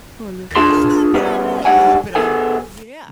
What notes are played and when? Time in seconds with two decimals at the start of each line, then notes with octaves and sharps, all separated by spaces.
0.55 D4 F4 G#4 A5 C6
1.14 G3 B3 C#4 G#4 B4
1.65 G#2 D#3 G3 F#5 G#5
2.15 B3 G#4 A4 G#5